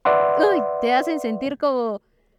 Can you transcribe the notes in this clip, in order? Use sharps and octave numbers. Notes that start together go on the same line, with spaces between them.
B4 D5 E5 F#5 C6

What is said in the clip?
uy, te hacen sentir como,